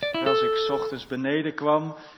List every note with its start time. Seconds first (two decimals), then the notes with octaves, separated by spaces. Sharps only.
0.03 D5
0.14 E4
0.26 A4